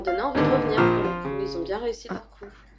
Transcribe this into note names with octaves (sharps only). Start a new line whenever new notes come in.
F5
D#2 G#2 D3 B3
A#1 A#2 F3 F4 C#6 F6
F3 F4
C#3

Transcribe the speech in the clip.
donné envie de revenir pour le coup. Ils ont bien réussi leur coup.